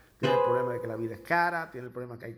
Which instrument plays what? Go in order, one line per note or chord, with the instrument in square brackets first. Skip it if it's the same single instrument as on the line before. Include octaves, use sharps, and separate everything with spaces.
[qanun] G#4 B4 C5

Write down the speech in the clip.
tiene el problema de que la vida es cara, tiene el problema de que hay